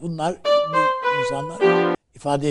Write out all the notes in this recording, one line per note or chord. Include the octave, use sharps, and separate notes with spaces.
D5
C5
B4
F3 B3 D4 G4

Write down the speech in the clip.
bunlar bu insanlar ifade